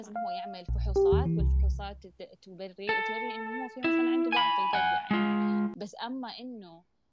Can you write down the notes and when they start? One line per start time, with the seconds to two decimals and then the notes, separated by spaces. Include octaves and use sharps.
0.16 F5
0.69 A#1
0.96 G4
1.12 D#2
1.25 E3
1.40 C2
2.89 A4
3.84 E4
4.32 G#5 B5
4.73 F#5 G#5
5.11 G#3 F4